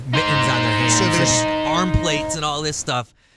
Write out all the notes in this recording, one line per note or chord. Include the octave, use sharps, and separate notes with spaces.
D#4 C5